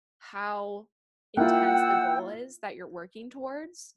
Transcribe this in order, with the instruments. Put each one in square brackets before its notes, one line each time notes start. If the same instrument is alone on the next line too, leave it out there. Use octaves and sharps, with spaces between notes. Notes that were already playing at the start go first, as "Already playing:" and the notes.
[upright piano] A#3 E4 F4 [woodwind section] F#5 E6 [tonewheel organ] G5